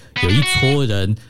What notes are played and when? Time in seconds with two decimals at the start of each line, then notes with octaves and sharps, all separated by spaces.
0.17 B3
0.30 D4
0.43 F#4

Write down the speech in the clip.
有一撮人。